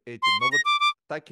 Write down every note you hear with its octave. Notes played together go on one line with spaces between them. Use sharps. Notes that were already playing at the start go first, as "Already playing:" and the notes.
C6
C#6
A#6
D6
D6